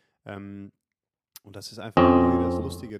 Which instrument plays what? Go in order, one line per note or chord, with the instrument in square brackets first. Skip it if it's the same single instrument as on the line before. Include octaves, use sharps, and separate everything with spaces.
[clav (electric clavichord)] F2 C4 C#4 D#5